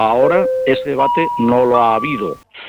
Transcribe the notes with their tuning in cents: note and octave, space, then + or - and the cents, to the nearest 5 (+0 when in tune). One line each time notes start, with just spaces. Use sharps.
C5 -20
B5 -45
D6 -25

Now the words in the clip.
ahora ese debate no lo ha habido